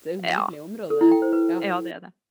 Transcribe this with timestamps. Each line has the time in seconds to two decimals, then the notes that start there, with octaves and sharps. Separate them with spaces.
0.90 A4
1.01 E4
1.11 G5
1.22 C5
1.33 B4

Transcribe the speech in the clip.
Det er et nydelig område der. Ja. ja. det er det.